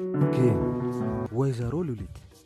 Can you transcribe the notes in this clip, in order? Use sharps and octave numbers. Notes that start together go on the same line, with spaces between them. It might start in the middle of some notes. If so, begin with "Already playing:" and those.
Already playing: F#3
D3
E3
B2
B2
B2
A2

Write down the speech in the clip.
ግን ወይዘሮ ሉሊት